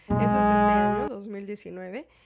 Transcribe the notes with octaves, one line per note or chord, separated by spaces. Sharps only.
B1 G#3